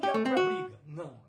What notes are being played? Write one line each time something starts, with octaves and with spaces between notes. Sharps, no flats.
G4
A3
C4
F#4